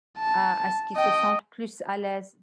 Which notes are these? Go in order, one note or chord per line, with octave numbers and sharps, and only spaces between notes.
A5
D#5 G5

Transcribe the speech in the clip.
à, à ce qu'ils se sentent plus à l'aise.